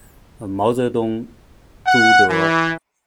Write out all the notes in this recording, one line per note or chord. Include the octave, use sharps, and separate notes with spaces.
F#5
E3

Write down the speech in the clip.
呃，毛泽东、朱德、